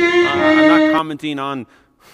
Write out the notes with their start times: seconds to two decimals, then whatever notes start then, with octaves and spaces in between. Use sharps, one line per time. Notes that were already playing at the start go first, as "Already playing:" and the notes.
Already playing: F4
0.38 D#4